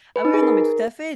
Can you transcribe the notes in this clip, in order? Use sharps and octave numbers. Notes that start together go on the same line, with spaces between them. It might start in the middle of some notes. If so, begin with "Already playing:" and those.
B4
D#4
G#4
A#4